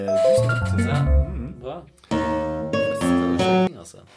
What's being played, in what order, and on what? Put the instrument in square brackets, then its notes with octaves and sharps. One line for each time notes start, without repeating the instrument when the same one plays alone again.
[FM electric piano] E5
C5
A#2
F6
F#2
A#3
C#3
C#2
[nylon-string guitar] D#2
C#5
F2
F#3